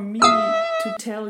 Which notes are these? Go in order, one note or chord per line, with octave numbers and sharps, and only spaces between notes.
E5 F5 D#6 E6